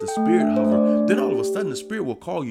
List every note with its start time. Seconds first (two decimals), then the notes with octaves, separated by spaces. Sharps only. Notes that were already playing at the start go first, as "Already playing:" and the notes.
Already playing: A4
0.08 G5
0.17 A3
0.40 D4 E5
0.56 C5
0.64 A3
0.72 D5
0.88 D4
1.12 G4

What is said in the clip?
the Spirit hover, then all of a sudden the Spirit will call you.